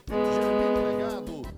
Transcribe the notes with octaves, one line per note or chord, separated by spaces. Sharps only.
G#3 B3